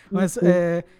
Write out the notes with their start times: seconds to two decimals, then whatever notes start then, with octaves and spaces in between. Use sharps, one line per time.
0.12 G3
0.41 F3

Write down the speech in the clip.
Mas é.